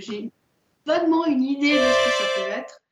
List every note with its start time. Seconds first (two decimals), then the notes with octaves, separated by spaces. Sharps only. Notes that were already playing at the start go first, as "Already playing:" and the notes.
1.73 C5 D5 E5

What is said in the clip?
j'ai vaguement une idée de ce que ça peut être.